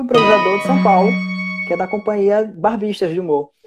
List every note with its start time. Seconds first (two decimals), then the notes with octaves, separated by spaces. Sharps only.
0.14 D#5 B5 C#6
0.65 F#3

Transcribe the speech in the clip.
improvisador de São Paulo, que é da companhia Barbistas de Humor,